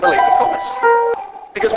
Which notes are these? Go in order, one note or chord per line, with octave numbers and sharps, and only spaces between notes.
G5
B5
A#4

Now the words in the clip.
believe the promise. Because